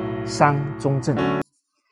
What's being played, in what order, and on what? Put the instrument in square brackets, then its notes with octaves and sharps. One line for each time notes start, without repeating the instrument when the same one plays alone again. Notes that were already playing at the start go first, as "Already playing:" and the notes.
Already playing: [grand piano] B1 A2 F#3
D3 F#3 A3 C#4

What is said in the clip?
伤中正，